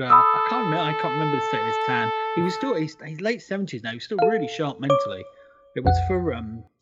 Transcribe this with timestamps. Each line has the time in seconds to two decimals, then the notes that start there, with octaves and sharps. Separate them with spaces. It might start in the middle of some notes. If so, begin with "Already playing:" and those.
0.10 A4 B5 D#6 E6
4.19 A4 F5
4.90 C#5 D6
5.85 B1 F2 F#5